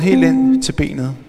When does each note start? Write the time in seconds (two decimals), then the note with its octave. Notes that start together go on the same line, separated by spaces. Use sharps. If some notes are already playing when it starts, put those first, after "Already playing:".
0.11 C4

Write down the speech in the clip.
helt ind til benet,